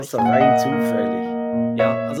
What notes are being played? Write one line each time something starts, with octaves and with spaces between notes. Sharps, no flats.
A#2 G#5
F#5
E5
A#3 D#5 F#5
A#3
A#3
A#3
A#2
A#2 C#5 E5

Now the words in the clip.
ich- so rein zufällig. Ja, also